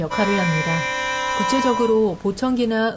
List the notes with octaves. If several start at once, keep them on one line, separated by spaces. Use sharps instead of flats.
C4 D4 B5